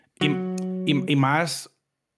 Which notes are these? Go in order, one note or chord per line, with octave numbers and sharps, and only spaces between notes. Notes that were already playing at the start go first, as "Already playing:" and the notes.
F#3